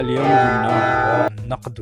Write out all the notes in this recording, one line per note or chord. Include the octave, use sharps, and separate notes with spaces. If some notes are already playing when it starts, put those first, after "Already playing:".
Already playing: A4
A#2
B2 G4
B2 E4
D#4